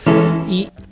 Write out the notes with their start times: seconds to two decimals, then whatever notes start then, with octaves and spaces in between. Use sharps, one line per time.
0.07 E3 G#3 C#4 E4 A4